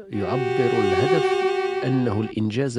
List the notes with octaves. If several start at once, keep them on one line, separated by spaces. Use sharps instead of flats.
F#4 G4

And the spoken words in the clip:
يعبر الهدف أنه الإنجاز